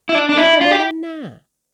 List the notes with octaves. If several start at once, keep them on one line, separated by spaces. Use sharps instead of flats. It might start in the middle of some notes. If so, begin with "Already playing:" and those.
E4
D4
D4
E4
F4
G4